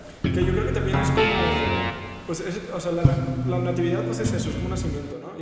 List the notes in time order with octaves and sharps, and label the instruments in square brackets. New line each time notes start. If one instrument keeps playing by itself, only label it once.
[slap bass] F2 G#2 C3
F1
[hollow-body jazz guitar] F2 C#3
[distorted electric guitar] A#2 [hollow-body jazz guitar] A4
[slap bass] D#2
F#2
B2 C4
G2 A3 B3
A#1 F2 C#3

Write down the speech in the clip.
que yo creo que también es como pues o sea, la, natividad pues es eso, es como nacimiento, ¿no?